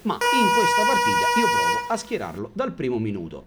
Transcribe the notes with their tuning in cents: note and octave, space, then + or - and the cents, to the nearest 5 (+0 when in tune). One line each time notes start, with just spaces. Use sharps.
B4 -40